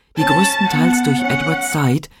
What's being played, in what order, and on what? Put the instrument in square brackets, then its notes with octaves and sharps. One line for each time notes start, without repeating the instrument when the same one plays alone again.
[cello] C#4 [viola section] A5
[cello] B3 [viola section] F#5
[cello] C#4 [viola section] F#5